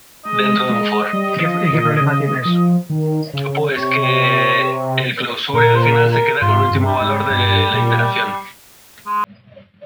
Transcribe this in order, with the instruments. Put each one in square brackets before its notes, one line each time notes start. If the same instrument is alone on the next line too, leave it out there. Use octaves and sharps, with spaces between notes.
[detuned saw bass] G#3 [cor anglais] D#5
[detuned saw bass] G#3
G3
F3
A#2
C#3
F3
D#3
C#3
[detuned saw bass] C3 [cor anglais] C#5
[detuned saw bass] A#2 [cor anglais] A#4
[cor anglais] C5
A#4
A#4
[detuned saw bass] G#2 [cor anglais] F4
[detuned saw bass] G2
[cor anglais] G3
[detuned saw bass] G#2
G2
A#2
[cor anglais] G#3